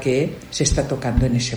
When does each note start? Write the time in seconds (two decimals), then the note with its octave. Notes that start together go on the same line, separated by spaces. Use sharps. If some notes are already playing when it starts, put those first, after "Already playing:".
0.71 C#3
1.17 C3